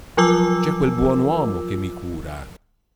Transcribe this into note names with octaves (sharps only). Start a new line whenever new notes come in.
F3 F#3 F4 A#4 D6 E6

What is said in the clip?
C'è quel buon uomo che mi cura.